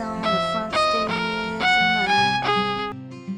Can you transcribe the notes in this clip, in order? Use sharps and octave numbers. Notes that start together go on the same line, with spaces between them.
E5
D#5
A#4
F#5
G#5
G#4